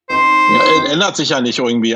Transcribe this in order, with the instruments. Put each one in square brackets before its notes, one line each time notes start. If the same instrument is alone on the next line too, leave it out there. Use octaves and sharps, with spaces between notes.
[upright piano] C4 D#4 [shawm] C5
[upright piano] C4 D#4